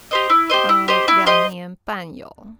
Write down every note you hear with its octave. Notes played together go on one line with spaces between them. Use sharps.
G4 C5 D#5
E4
G4 C5 D#5
E4
G4 C5 D#5
E4
G4 C5 D#5